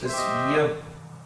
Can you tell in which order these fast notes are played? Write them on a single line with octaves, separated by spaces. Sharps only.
C5 E5 G4 D#5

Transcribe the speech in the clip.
dass wir